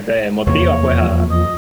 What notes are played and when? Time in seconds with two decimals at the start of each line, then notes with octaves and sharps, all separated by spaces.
0.46 F1 E2 A#3 C#5
0.83 F2
1.31 D#5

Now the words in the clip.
te motiva pues a,